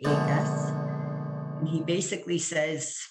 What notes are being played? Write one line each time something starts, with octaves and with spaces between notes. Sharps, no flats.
A#1 G#2 B2 D3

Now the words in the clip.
A S. And he basically says,